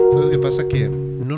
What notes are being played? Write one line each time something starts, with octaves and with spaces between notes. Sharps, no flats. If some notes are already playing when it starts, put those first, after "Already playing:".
Already playing: F#4 A#4
C#3
C#3
C#3
C#3
C#3